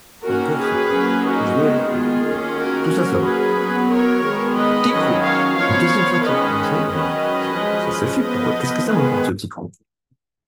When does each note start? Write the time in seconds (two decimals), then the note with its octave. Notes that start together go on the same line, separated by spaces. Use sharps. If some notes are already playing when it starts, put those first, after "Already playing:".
0.25 D#3 A#3 C#4 F#4 A#4
0.58 G#4 B4
0.91 F#3 A#3 C#4
1.25 D#4 F#4
1.58 D#3 G#3 B3
1.91 F4 G#4
2.24 D#3 A#3 C#4
2.57 F#4 A#4
2.91 F#3 A#3 C#4
3.24 G#4 B4
3.57 F#3 B3
3.91 A#4 C#5
4.24 D#3 G#3 B3
4.57 B4 D#5
4.90 D#3 F#3 C#4
5.23 C#5 F5
5.57 F3 B3 C#5 F5
6.23 D#3 G#3 C#4 B4 D#5
6.90 D#3 F#3 C#4 B4 D#5
7.56 F3 G#3 C#4
8.22 F3 B3 B4 D#5
8.89 D#3 G#3 B3 G#4 B4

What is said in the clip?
le cœur se porte. Je veux tout ça, ça va. Tikrou, une deuxième fois tikrou, ça, ça se fait. Pourquoi? Qu'est-ce que ça m'apporte ce tikrou